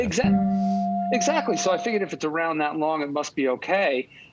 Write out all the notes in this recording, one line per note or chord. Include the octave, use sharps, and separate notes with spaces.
G3 F5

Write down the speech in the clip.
Exactly. Exactly. So I figured if it's around that long, it must be okay